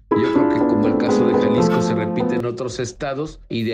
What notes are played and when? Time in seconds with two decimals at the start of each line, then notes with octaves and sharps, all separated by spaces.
0.11 E4 G#4
0.35 D4 F4
0.60 B3 D4
0.84 A3 C4
1.09 G#3 B3
1.34 G#3 B3
1.58 F3 A3
2.20 B3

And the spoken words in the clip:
yo creo que como el caso de Jalisco se repite en otros estados y de